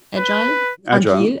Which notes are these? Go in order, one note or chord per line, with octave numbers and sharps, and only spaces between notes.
B4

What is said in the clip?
Agile? Agile.